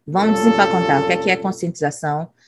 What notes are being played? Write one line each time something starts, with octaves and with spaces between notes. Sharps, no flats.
C2 F#2 A#2 C#4 F4 A4